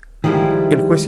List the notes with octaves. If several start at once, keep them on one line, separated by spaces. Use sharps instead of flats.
D#3 F3 G3 G#3 E4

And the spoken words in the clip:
El juez